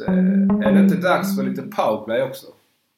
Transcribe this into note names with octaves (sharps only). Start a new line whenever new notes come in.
F#3
G3
G#3
G#3
G3
F3
G3
F3
G#3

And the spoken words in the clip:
Eh, är det inte dags för lite powerplay också?